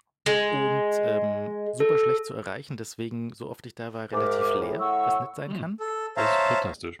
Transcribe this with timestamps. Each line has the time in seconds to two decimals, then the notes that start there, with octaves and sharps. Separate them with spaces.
0.26 G#3
1.80 A4
4.13 G#2 A#4 E5 D6
4.61 A2 G#4
4.79 F#5 C#6 E6
5.80 A4
6.17 C5 C#5 E5 F5 A5 A#5